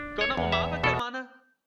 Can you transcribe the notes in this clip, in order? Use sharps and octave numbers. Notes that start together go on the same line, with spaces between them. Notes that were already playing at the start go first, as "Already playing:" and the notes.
Already playing: D4
C#5
E2
E5
B2 A4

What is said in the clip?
搞那么麻烦干嘛呢？